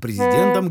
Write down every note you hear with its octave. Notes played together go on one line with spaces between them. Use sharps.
B3